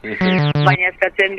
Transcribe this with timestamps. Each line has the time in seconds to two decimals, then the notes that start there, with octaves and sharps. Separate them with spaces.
0.21 F#3
0.38 D3
0.55 D3
0.67 C#3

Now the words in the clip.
Mhm. Baina eskatzen